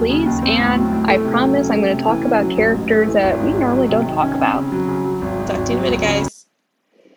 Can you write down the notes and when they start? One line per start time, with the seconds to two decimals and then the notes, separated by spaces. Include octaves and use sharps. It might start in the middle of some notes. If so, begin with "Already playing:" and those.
Already playing: D#2 F#3
0.10 C#3
0.26 D#2
0.42 C4
0.59 A2
0.75 F#3
0.93 A2
1.09 A3
1.25 C3
1.42 F#3
1.58 C#4
1.75 A3
1.91 C3
2.08 E3
2.24 C#4
2.40 F#3
2.57 A1
2.74 G#2
2.91 A3
3.07 E3
3.23 G#1
3.40 G#2
3.56 G#3
3.73 F#3
3.89 C3
4.06 D#3
4.23 C#4
4.39 C4
4.56 C#3
4.72 F#3
4.88 C#3
5.05 F#3
5.22 G#1
5.38 G#2
5.55 G#1
5.71 F#3
5.87 C#2
6.04 C#3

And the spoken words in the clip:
leads. And I promise I'm going to talk about characters that we normally don't talk about. We'll talk to you in a minute, guys.